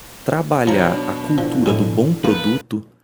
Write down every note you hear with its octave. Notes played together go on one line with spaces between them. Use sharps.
B2 D#3 F3 F#3 A#5
D4
D3 E3 F3
A2 G#3 E4
A#3 D#4 A4 B4 F#5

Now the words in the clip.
trabalhar a cultura do bom produto